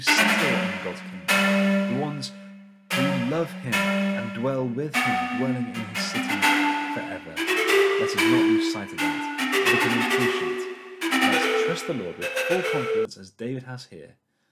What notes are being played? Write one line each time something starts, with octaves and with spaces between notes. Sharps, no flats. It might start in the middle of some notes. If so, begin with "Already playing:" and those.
D4
A3
G3
F#3
G3
F#3
G3
B3
F#3
G3
C4
D4
D4
E4
F#4
A4
G4
E4
D4
C4
G4
F#4
D4
C4
B3
G4
F#4
E4
C4
C4
B4
A4
C5
C5
B4
A4